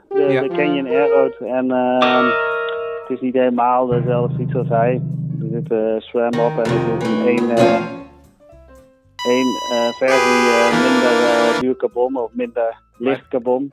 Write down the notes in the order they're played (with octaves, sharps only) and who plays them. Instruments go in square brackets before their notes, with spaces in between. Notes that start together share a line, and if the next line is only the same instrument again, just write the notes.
[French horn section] G4
F3
A#4
[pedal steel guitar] A#4 C#5 D#5 E5 D6
[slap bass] C3 D#3 F3 F#3
[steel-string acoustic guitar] D#3
F2 C3 D#3
E3 A3
E2
E2 A2 F3 C#4 C5 F5
[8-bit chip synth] B5
G4 G#4 B4
E3 A#3 D4